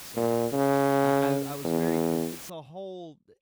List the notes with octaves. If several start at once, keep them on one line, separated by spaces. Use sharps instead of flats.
A#2
C#3
E2